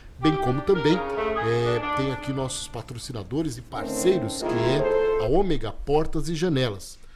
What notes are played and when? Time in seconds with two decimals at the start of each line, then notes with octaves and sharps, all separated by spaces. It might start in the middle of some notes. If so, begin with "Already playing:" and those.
0.22 G4
0.46 D4
0.76 A#4
0.93 C#3
1.17 A3
1.36 G#4
1.66 D4
1.83 D4
3.76 D3 D#3 A3 C4 C#4
4.41 D#3 G#3 A#3 E4 F4 G#4
4.79 A4 C5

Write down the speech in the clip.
Bem como também é, tem aqui nossos patrocinadores e parceiros, que é a Ômega Portas e Janelas.